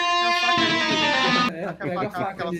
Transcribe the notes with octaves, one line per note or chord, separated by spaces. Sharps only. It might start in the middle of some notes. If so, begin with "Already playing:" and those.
Already playing: F4
E4
E4
D#4
D#4
D4
C4
B3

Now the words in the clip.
É a faca ali, menina. É, Taca pega a faca aquela ali.